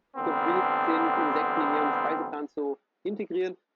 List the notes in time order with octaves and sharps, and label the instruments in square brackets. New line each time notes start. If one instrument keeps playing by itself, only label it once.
[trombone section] A1 D3 G3 B3 C4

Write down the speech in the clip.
gewillt sind, Insekten in ihren Speiseplan zu integrieren.